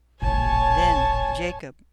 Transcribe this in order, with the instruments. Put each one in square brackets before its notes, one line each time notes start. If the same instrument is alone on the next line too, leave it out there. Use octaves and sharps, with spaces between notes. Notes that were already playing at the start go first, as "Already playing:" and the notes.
[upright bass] D#1 A1 [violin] C#5 G#5 [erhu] A5